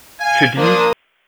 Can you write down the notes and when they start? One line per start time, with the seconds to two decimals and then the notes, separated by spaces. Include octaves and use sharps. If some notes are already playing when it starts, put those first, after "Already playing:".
0.20 F5 G#5
0.56 F3 A#3 D4 C5 D#6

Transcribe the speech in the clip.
für die,